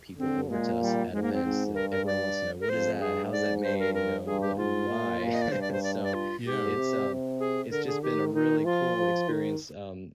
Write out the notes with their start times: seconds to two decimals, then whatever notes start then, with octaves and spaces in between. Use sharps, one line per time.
0.18 D3 C4
0.49 A#2 G#3
0.81 G3
1.12 G#2 G#3
1.22 A#3
1.34 C4
1.43 G#2
1.75 G2 A#4
1.91 A#4
2.07 D5
2.61 A#4
2.69 F2 C5
3.00 G2 G#4
3.32 G#2 D5
3.63 G2 C5
3.79 A#4
3.94 A#4
4.26 G2 G#4
4.41 G4
4.57 G#2 F4
4.89 A#2
5.20 A#2
5.33 D#5
5.42 D5
5.51 G2 C5
5.62 D5
5.72 C5
5.83 D5
6.04 D5
6.14 F4
6.46 G#2 G4
6.77 C3
7.09 C3
7.40 G#4
7.71 D3 A#4
7.87 G#4
8.03 D#3 G4
8.34 D#3 D#4
8.65 F3 F4
8.97 F3
9.28 D#3